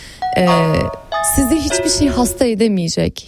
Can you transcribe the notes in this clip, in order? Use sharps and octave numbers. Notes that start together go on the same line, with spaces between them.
F#5
C#5 D#5 E5 A#5 C#6 D#6
E5 G#5 D#6 A6
F4 F#4 C#5 E5